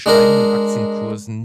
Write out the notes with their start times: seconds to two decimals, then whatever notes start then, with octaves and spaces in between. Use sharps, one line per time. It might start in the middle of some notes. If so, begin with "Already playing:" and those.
0.06 G#3 D4 A#4